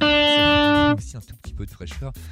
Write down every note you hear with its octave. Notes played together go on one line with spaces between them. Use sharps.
D4